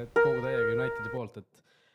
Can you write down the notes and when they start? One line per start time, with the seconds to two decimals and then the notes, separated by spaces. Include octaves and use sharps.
0.16 A#4